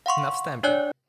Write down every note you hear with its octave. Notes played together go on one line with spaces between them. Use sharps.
F5 F#5 C6 C#6
D4 C#5 D5 G#5 F#6